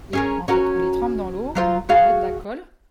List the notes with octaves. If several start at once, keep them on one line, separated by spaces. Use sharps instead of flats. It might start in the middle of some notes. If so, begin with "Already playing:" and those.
C#4 G#4 A#4
C#4 F#4 A#4
F#3 F4 C5
F#4 G#4 F5